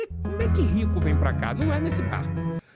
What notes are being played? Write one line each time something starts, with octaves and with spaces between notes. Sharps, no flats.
E2
G#3
E2
G#3
E2
G#3
E2
G#3
C#3
C#3
F#2
E3
F#2
C#3
E3
E3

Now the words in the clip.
é, como é que rico vem pra cá? Não é nesse barco.